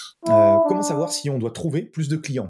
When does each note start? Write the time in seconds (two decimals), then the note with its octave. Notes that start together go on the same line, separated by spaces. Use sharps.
0.25 E4
0.64 D4